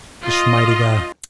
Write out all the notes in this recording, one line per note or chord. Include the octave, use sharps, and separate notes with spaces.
F4 D#5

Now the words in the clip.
geschmeidiger